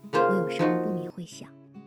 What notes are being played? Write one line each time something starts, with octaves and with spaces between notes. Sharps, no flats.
C#3 A#3 F4 C5
F3 D#4 F#4